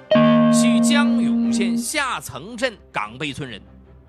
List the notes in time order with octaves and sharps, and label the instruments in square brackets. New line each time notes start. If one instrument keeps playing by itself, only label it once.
[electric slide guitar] A#3 D#5